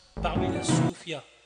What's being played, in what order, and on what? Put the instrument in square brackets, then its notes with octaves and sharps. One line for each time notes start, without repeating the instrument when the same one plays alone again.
[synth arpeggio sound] G#1
[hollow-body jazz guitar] F#2 C#4 F#4 [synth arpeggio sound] A2
[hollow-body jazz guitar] D5
[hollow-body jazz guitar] C3 [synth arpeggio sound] E3 A#3 D#4